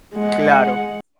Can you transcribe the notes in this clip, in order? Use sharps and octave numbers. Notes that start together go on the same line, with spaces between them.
G#3 F#5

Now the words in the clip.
Claro,